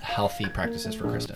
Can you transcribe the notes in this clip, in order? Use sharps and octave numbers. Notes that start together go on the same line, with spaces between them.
F5
G#6
A#3
A3
A#1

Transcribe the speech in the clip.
healthy practices for Kristen.